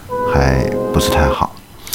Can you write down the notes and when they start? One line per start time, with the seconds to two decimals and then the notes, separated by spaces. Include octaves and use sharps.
0.10 C2 B2 G#3 B4
0.57 C5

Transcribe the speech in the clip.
还不是太好。